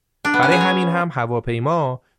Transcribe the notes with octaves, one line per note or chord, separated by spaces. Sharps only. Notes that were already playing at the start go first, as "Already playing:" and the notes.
D4
B3
C#4
G#4
C#5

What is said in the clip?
برای همین هم هواپیما